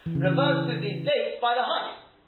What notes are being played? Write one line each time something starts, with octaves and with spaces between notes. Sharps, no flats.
E3
C#3
E3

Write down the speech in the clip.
refers to these dates by the honey.